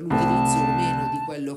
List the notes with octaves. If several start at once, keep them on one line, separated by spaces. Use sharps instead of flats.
C2 D#3 A3 C4 A5